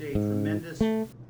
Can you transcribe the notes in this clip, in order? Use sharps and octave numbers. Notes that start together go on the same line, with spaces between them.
G#2
A3